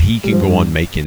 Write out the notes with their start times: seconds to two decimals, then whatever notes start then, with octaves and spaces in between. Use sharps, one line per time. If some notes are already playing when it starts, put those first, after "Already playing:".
0.24 G3
0.32 F3
0.41 G2